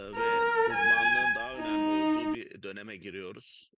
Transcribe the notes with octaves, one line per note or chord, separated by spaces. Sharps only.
A#4
G#5
D#4